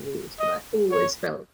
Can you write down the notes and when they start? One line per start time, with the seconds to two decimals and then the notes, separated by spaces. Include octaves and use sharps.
0.40 D#5
0.91 C#5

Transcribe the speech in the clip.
rules, but I always felt